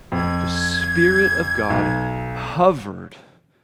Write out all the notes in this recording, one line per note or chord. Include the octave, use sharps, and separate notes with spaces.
F2 G#6
B1